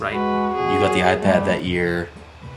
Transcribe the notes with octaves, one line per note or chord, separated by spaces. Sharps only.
G#3 F#4 B4
F2 G#4
F#3
G3 A3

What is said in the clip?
Right. You got the iPad that year.